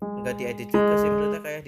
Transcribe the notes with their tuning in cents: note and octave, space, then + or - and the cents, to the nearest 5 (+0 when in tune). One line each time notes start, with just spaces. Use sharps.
G#3 -20
G#3 -10